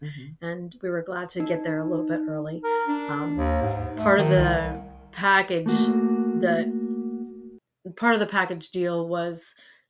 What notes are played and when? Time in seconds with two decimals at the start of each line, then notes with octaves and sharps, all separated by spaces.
1.40 D#4
2.64 A#4
2.87 D4
3.36 D#2
3.62 G#2
3.97 A3
4.18 D#3
4.37 C2
5.66 A3 A#3 F#4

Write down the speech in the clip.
Mhm. And we were glad to get there a little bit early. Um, part of the package that part of the package deal was